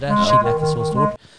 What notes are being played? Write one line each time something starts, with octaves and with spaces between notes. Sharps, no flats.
G#3
G#3
D#3
D#3
D#3
G#3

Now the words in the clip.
Hverandre. Ja. Skillet er ikke så stort.